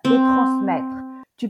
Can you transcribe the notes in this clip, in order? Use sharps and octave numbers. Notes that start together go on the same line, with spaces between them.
C4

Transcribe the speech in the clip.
et transmettre. Tu